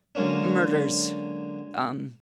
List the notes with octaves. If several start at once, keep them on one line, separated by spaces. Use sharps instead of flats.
D3 F#3 G#3 A#3 C#4 D4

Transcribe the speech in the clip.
murders. Um,